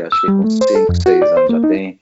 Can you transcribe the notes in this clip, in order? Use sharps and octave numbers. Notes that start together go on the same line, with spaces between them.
E6
G3
A3
C5
A4
F2
F#4
D5
C5
A#3
D#4